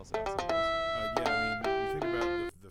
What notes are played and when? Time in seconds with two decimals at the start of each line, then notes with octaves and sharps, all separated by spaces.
0.14 A3
0.26 G3
0.39 F3
0.49 E3 E5
1.17 E3
1.26 D3 F5
1.64 E3 G4
2.02 E3 F4
2.21 F3